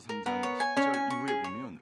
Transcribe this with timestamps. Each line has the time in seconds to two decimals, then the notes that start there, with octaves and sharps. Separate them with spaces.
0.09 A#4
0.26 B3 A#4
0.43 C#5
0.60 G#5
0.77 C#4 C#5
0.94 G#5
1.10 C#6
1.28 G#4
1.44 C#5